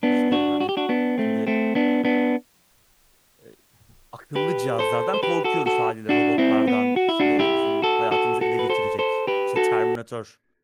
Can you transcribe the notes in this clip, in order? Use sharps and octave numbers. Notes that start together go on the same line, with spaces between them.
B3 D4
D4 F#4
F#4
G4
D4 F#4
B3 D4
A3 C4
A3 C4
B3 D4
B3 D4
G4 B4
A4 C5
C5
G4 B4
F#4 A4
F#4 A4
D4 F#4
C4 E4
B3
F#4
E4
D4 F#4
E4 G4
F#4 A4
F#4 A4
F#4 A4
B4
A4 C5
A4 C5
G4 B4
F#4 A4